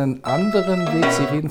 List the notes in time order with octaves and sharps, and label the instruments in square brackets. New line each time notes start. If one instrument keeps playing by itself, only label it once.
[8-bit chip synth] E5 E6
[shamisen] A#3
[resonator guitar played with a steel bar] B2 C#4 [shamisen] A#4 G5 [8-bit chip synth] E5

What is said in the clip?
einen anderen Weg. Sie reden